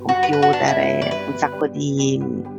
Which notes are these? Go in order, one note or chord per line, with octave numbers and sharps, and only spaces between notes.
F#4
B4
B4
F#4
D4
E4
D5
B4